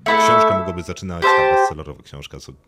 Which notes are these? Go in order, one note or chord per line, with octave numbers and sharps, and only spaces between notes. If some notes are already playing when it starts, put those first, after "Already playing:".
A3 E4 A4
G4 C5 E5 A5